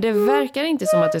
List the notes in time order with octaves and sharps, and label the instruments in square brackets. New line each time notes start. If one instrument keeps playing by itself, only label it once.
[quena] G#4
[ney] D#5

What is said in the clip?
det verkar inte som att det